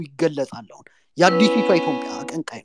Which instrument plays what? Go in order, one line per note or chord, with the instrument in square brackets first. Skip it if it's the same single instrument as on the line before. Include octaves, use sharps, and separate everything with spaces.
[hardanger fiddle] B3 C#4 [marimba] E4 B4